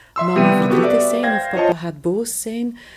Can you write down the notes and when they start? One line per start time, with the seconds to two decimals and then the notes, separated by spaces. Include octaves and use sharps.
0.16 E5 C6 E6
0.35 C3 G3 B3 G4 D#7
0.70 B3 F#4 G4 A4 B4
0.83 D5 E5
1.23 C5 F5 G5 G#6 A#6
1.55 F4 C5 C#5 D#5 A5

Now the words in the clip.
mama verdrietig zijn of papa gaat boos zijn.